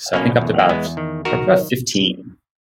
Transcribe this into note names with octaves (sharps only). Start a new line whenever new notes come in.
B2 A#3 C#4
E2
A#3
E2 G#3 B3
D#3
D#3 F#4 A#4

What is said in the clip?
So I think up to about up to about 15